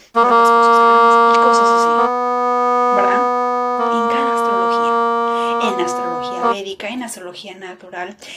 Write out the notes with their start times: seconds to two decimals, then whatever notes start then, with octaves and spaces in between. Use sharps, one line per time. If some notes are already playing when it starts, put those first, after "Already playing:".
0.16 A#3
0.23 B3
0.30 A#3
1.97 B3
3.79 A#3
5.61 B3
6.42 A#3